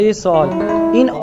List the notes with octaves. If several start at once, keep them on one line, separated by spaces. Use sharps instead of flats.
F4
F#3
E4
G#3
E4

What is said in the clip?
یه سوال این